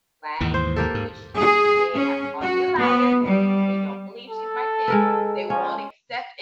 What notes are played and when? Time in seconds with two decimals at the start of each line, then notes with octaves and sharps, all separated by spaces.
0.41 D#2 G#2 E3
0.54 C5
0.76 A#3 G4 A4
0.94 G#2
1.37 G#4
1.93 C#4
2.41 F#4
2.79 B3
3.25 G3
4.31 A4
4.88 G#3 A#4 B4
5.50 F3 C#4